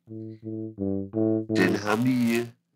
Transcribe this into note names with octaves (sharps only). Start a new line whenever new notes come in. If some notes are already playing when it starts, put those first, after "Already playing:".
A2
A2
G2
A2
A2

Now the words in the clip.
Dann haben die